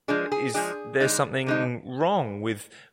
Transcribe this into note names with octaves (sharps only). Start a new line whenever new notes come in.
F3 G#3 D4 G#4
G#4
F3 G#3 D4 G#4
D3 G#3 D#4
D3 G#3 D#4